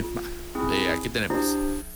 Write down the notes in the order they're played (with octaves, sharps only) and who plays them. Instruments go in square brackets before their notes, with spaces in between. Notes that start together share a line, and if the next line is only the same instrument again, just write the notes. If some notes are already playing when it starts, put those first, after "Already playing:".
Already playing: [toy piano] F4
[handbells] C4 E4 G#4
[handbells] D4 G4 C5 [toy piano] E4